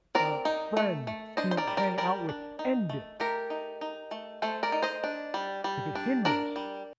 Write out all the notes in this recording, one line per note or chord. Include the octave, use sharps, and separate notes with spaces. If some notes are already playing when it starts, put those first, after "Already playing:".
C4 A#4 D5
D#4
A3
A3
D4 C5 D#5
C5
A#4 D5
G3
A#4 D5
G3 A#4 D5
D4
D#4
A3
A3 G4 A#4
D#4
D#4
A3
A3 A4 C5
A#4 D5
D#4
C5 D#5
D4
G3
G3
D4
D4 A#4 D5
G3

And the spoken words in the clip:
uh, friend to hang out with. End it. If it hinders,